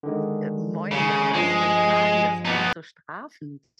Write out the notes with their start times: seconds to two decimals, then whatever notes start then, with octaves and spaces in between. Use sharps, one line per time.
0.03 D3 D#3 G#3
0.91 C#3
1.34 G2 F3 G#3
2.45 B3 D#4